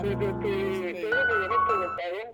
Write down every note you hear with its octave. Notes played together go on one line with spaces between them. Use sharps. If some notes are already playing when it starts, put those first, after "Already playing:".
Already playing: C#2 B2 F#3
F#6
E6
C#6
E6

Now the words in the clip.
Pues este, este... todos nos hemos preguntado,